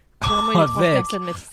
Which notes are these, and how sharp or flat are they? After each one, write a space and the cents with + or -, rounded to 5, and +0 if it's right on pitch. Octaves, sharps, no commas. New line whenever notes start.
A5 +20 D6 +0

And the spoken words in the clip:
vraiment une étrange Avec. personne, Mathis.